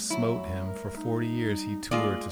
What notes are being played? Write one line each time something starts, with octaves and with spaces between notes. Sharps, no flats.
F#3 E4
A#4
D#4
G#3 A#3 F4 D5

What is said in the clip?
smote him, for 40 years he toured to